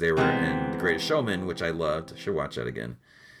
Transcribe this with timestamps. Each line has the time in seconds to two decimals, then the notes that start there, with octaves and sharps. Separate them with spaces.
0.17 C3 E3 G3 G#3 B3 C4